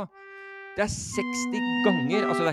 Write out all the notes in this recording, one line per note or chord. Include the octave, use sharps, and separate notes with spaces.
G4
B3 C6
A#5
G4 E5